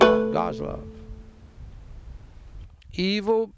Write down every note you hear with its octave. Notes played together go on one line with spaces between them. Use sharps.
A3 B4